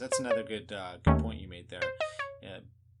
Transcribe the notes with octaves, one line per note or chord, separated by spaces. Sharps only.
C5
C#5
D#2 D#3 A3 C#4
C5
D#5
C#5